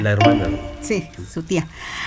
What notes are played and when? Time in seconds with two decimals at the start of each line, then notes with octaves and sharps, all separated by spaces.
0.21 D4 F4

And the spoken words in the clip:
La, hermana de Sí, su tía.